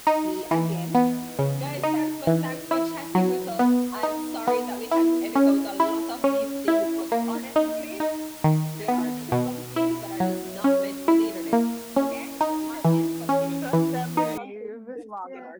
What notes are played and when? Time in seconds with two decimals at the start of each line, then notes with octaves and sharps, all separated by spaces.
0.07 D#4
0.51 E3
0.95 B3
1.39 C#3
1.83 D#4
2.27 E3
2.71 E4
3.15 F#3
3.59 B3
4.03 D#4
4.47 B3
4.91 E4
5.35 C#4
5.80 E4
6.24 C#4
6.68 E4
7.12 A#3
7.56 D#4
8.00 D#4
8.44 D#3
8.88 B3
9.32 B2
9.76 E4
10.20 F#3
10.64 C#4
11.08 E4
11.53 A#3
11.96 C#4
12.41 D#4
12.84 E3
13.29 C#4
13.73 E3
14.17 D#4